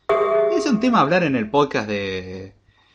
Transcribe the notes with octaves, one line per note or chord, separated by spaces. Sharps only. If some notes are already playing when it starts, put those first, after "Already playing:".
G4 G#4 E5 D#6